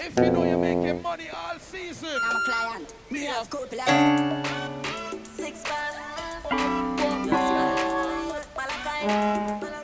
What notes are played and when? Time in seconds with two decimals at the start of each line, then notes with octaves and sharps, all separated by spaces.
0.17 F2 B2
2.15 F6
3.86 C#3 D4 C#5 F#5
6.51 C4 D4 A4 F5 B5 D6
7.32 E4 G4 C#5 D5 F#5 A5 C6
9.02 G#3